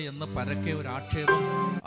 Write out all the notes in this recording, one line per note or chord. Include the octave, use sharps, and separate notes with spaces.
G2 G3
F#5 D6 E6
C#3 F3 G3 G4 C6 G6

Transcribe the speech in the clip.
എന്ന് പരക്കെ ഒരു ആക്ഷേപം